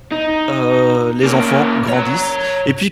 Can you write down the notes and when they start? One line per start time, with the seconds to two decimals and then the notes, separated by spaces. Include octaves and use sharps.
0.12 D#4
1.23 A#3 C#4
1.89 C#5 A#5